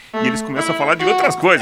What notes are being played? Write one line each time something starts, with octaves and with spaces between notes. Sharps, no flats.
A3
E4
F#4